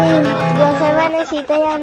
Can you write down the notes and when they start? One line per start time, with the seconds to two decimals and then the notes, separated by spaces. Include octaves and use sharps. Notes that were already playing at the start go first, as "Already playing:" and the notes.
Already playing: E3 C4 G#4
0.09 C3
0.25 A3
0.40 E3
0.55 A#3
0.71 C#3
0.87 C#3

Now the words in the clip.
Yo soy Vanesita y